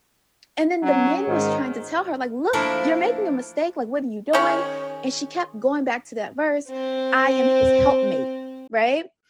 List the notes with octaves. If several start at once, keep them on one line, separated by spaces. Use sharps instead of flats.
F#3 C#4
G#2 D#3
F3 A3 A#3 D4 E4 A4
D#3 C#4 G#4
C4 C5